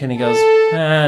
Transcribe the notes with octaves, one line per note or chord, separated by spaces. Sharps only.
A4